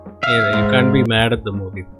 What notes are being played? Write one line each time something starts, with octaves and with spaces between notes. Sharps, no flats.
E5 F5
G#2